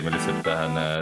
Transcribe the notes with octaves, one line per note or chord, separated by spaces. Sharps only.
E3 G3 A3 B3 G4
C#4 E5
B3